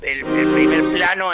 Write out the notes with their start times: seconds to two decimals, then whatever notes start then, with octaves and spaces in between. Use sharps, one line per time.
0.24 D#3 F#3 C4 D#4 G4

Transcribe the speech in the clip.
el primer plano